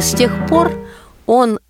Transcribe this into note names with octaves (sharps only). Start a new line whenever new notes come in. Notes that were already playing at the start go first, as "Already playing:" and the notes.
Already playing: E2
G3
E2
A#4